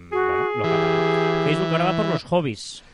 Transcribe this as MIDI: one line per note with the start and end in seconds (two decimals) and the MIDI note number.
0.12 0.47 66
0.12 1.63 68
0.64 2.17 52
0.64 1.65 67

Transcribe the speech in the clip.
bueno, lo capará. Facebook ahora va por los hobbies.